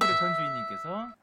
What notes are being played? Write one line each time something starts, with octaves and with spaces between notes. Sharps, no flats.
E5